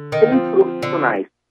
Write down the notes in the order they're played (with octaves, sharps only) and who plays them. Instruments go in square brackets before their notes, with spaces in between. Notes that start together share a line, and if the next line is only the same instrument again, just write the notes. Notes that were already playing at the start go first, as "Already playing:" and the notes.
Already playing: [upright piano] D3
[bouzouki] D#3
[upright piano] F3 C4 F4
[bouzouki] D3